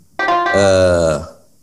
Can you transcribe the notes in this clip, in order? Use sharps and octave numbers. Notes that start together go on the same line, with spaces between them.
G4
F4
G4